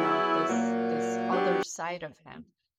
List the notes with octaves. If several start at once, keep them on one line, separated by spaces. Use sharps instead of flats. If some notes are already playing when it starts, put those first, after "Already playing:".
Already playing: F#3 B3 E4 G#4
A#2 F#3 A#3
F#3 B3 D4 G4